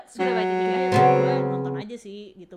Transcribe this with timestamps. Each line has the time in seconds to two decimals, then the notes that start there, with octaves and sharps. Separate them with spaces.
0.19 F#3
0.92 C#3 B3 C4